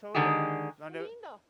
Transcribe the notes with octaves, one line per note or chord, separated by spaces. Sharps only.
D3 D#3 G#3 G4 G#4